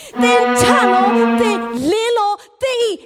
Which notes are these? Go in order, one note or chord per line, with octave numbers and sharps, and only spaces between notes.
B3
A#3